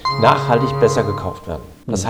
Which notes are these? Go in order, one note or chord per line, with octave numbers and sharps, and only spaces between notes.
C#3 C6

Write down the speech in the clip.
nachhaltig besser gekauft werden. Das hm.